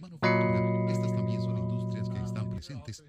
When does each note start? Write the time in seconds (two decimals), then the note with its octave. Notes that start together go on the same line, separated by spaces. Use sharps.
0.23 A#2 F#3 D#5 B5 C7 C#7